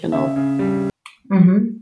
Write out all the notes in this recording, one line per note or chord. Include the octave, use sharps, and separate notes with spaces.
C#3 E5
C#3
G3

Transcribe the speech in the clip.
genau. Mhm.